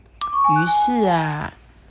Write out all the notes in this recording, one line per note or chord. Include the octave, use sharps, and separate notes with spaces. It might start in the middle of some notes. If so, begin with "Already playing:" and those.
D6
C#6
G#5
F#6
G#5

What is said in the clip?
于是啊，